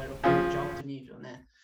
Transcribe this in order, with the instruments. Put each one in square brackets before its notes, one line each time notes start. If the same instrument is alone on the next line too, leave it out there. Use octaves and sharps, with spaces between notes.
[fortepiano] C#3 F3